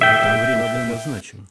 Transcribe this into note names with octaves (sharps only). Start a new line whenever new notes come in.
E5 G5